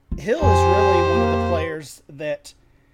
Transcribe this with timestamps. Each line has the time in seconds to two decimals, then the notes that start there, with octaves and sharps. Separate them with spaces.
0.12 F4
0.42 F2 G4 C5 G#5
1.13 A#3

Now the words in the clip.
Hill is really one of the players that,